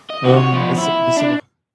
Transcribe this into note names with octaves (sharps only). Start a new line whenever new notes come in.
D#5
D#2 F#4
C#5
F3 B3
E4
D4